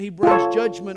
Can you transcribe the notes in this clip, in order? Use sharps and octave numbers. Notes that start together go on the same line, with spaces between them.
F4 A4 C#5